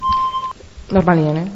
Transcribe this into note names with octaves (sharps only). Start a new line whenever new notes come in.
C6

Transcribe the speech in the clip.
Normalien, eh?